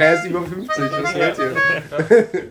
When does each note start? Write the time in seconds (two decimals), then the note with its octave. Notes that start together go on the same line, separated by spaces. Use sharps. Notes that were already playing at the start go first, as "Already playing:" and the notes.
0.01 F5
0.69 D#5
0.81 D#5
0.93 D#5
1.04 F5
1.21 F5
1.39 D#5
1.56 C#5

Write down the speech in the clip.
Er ist über 50. Was wollt ihr?